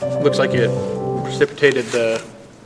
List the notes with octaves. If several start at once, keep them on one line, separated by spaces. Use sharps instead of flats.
C3 D5
D5
G3 C5
C2 B4
C2 A4
G4
C3
G4
G3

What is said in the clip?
looks like it precipitated the,